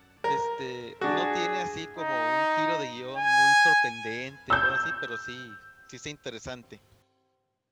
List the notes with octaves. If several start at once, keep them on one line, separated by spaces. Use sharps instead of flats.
A#4
D4 F#4 G#4
D#4
G#5
E6 G6